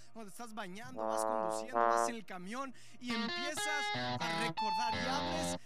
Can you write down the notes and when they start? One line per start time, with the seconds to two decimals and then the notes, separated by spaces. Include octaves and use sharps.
0.97 A2
1.74 A#2
3.10 A#3
3.29 F4
3.58 G#4
3.94 B2
4.21 E3
4.58 A5
4.92 F2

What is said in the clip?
Cuando estás bañando, vas conduciendo, vas en el camión y empiezas a recordar y abres